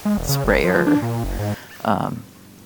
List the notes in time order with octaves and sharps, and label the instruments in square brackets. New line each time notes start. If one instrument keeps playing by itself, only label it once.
[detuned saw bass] G#3
E1
C#3
F#1
F3
D4
A#2
F#1
G#2